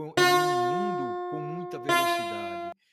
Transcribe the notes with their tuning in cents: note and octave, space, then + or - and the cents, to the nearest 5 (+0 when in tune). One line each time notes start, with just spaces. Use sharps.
F4 +35
F4 -25